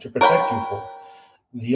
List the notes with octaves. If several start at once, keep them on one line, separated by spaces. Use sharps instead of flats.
A#4 C#5 F#5 G5 B5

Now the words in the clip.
to protect you for. The